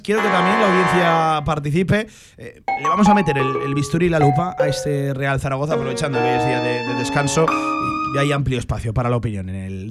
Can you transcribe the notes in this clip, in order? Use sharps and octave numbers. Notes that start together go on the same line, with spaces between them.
F#2 B2 E3 F#3 D5 C6
G5
C#6
G#5
G#4
G#4
F#5
C5
F#3 A#3
D#4 E4 A#4 F#5 A5
C#3 C#4
D#4 D6 D#6 D#7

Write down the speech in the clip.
Quiero que también la audiencia participe. Eh, le vamos a meter el, bisturí y la lupa a este Real Zaragoza, aprovechando que hoy es día de, descanso y hay amplio espacio para la opinión en el